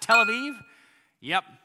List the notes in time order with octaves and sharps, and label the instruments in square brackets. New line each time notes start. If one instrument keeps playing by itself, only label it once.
[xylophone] F6 D#7